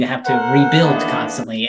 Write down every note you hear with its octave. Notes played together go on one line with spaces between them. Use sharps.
A4 A#4 C5 F#5
D#3 E3 G#3 A#3 B3 D4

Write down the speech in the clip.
to have to rebuild constantly.